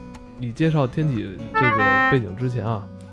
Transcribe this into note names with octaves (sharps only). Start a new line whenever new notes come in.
A4
D4
C#5
C4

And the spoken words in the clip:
你介绍天启这个背景之前啊。